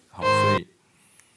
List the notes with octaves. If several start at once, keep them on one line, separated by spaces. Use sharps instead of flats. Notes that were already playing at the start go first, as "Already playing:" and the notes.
G#2 D#3 C5